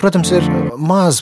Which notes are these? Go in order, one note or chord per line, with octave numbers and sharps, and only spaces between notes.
F2 D3 F3 A3 C4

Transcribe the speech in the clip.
protams, ir maz